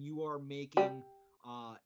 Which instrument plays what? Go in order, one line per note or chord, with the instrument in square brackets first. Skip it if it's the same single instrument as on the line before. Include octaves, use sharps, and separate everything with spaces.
[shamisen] G3